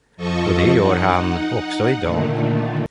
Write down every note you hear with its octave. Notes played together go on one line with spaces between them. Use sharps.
F2 F3 A4 D#5 C#6
D#4 F#5
A#2 D3 D#3 A3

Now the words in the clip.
och det gör han också idag.